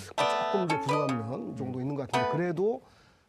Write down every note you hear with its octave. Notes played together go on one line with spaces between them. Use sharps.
A3 B3 D5
C#4 A4
B4 D5 D#5
C#3
A3 B3 B4